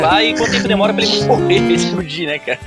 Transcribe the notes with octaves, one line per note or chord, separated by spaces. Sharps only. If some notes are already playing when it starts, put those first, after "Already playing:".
Already playing: G4
D#4
C4
G3
G3
C#4 G4
G#3
C#3
F4
A#3
F3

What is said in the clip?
lá e quanto tempo demora pra ele morrer, explodir, né, cara?